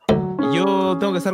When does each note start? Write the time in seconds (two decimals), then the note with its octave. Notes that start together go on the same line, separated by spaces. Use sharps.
0.09 D2 F#3
0.39 C#4 G#4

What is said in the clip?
Yo tengo que estar